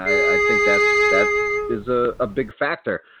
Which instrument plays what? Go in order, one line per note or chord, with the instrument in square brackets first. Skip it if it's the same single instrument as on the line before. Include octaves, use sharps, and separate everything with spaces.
[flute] G#4 [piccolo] C7